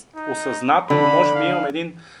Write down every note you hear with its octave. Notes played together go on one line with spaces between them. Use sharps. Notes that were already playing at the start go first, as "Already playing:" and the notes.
D#4
D3 B5
F5